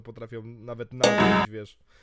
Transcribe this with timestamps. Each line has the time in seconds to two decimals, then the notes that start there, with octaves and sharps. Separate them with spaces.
1.04 G#3
1.18 C2 F#2